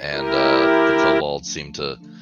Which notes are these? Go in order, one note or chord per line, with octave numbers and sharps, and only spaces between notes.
E4 G4 A#4